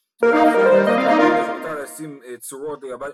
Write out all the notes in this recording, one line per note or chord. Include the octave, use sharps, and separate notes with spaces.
A#3 A#4
A#3 D#4 F5
A#3 D#5
G3 A#4
G3 C5
A#3 D#5
G3 C4 F5
A#3 D#4 D#5
F4 A#4 F5